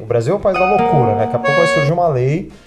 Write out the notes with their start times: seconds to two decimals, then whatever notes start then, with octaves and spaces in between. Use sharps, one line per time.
0.54 F#5 D#6
0.78 A#3
1.44 C#5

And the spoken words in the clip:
O Brasil é o país da loucura, né? Daqui a pouco vai surgir uma lei